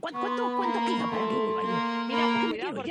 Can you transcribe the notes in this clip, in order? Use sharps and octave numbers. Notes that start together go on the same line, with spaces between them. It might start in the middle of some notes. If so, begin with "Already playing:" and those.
B3 C#6
C6
B5
B5
A#3 A#5
A#5
B5
C#6
A3 C6
A#3
A#3 B5
A#5